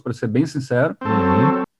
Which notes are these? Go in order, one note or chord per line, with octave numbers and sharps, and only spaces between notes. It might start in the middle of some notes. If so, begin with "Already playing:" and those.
F#3 C4 A4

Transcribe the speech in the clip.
para ser bem sincero. Uhum.